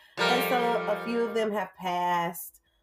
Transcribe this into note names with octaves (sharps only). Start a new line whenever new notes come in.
F2 G3 A#4